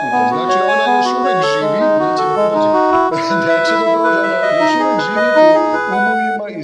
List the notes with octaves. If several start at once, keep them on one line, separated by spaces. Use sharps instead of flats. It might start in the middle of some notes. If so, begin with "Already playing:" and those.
Already playing: G#5
B3
F#4
C#5
G#5
B3
F#4
C#5
A4
G#3
D#4
F#4
A4
G#3
D#4
F#4
E4
E4
B4
E5
E4
E4
B4
E5
D#5
D#4
G#4
B4
D#5
D#4
G#4
B4
F#5